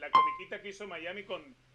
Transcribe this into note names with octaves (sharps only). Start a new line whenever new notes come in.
C6